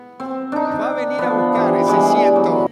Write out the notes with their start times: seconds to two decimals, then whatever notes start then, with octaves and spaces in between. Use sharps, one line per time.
0.20 C4
0.52 D4 D#4
1.18 F3 B3
1.54 E3 G4 F5
1.86 E3 G3 G#3 D5
2.36 F#3